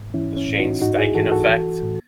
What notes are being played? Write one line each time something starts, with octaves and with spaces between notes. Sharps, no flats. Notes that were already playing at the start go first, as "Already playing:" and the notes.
Already playing: G#2
E3 C#4 E4
C#4
A2
D#4 F#4
G#2 D#4 F#4
E4 G#4
E3 F#4 A4
F#4 A4
E3
A2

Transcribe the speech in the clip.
the Shane Steichen effect,